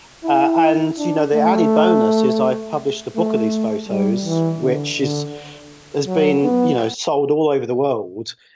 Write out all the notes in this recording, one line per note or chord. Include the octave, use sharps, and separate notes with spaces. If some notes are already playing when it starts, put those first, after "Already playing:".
E4
D4
A3
A3
G3
E3
D3
D3
F#3
B3